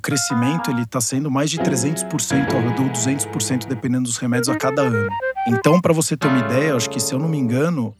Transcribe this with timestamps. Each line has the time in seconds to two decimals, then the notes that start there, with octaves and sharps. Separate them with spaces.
0.11 F5
0.30 B3
0.42 G#5
0.58 A#3
1.57 F#3 C4 E4 F4 G#4
2.30 F1 C2 A#3 G#6
2.47 G#2 E3 F3 A3 G#5 B5
4.34 A#4
4.47 D#4
4.61 A4
4.78 A4
4.91 A#4
5.10 A#5
5.21 C5
5.36 G5
5.51 G4
5.63 C6
6.21 C#3 G3 A3 F4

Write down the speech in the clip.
crescimento ele está sendo mais de 300% ou 200% dependendo dos remédios a cada ano. Então, para você ter uma ideia, acho que se eu não me engano,